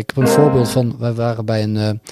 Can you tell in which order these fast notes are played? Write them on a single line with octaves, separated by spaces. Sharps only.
G#3 A#3 C3 C4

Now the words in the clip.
Ik heb een voorbeeld van, wij waren bij een uh,